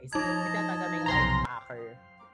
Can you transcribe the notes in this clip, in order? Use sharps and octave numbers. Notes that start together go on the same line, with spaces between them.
F3 D#4 D#5 A5 A#5 G#6
B1 F2 C3 C#4 A#5 C6 A#6